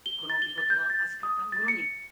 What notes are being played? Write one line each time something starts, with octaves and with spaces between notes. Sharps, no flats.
G7
A6
G7
A6
G6
A6
D#6
A6
C#7